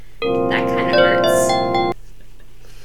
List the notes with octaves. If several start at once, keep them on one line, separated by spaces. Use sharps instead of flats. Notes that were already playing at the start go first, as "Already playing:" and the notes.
C2 A#2 F3 C4 F4 A#4
D5
C5
E5
G5
G5